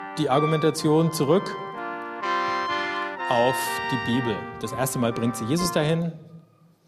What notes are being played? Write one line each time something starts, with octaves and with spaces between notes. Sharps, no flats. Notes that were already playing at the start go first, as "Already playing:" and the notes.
Already playing: G3 D4 G4
A#3 G4 D6
G3 D4 F4 C6
G3 A#3 G4
A#3 D4 F4
G3 C4 F4 C6
G3 D4 F4
C4 F4 A#5
A#3 G4
A#3 G4
G3 C4 G4 C6
G3 C4 G4 D6
A#3 F4 C6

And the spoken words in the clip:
die Argumentation zurück auf die Bibel. Das erste Mal bringt sie Jesus dahin,